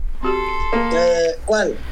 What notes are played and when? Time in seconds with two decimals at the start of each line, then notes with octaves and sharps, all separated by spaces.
0.23 C4 F#4 G4 A4 C6
0.73 A#3